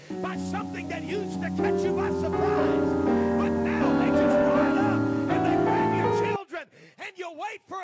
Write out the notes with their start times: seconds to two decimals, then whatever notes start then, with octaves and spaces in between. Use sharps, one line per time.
0.10 F#3
0.35 F#2
0.59 F#2
0.84 D#3
1.08 F#3
1.33 F#2
1.58 G3 F4 G4
1.83 F2
2.07 F2
2.32 D3 F#4 G#4
2.57 G3 C#4 D#4
2.82 F2
3.07 G3 A#3 C4
3.31 D#2
3.56 D#2
3.80 D#3 B3 C#4
4.05 G3 C#4
4.14 D4
4.22 B3 C#4
4.30 D#2 C4 D4
4.55 G3 C#4 D#4
4.80 A2
5.05 A2
5.29 E3 E4 F#4
5.48 F4 G4
5.54 G3
5.66 G4 A4
5.79 A2
6.04 F#3 G#4 A#4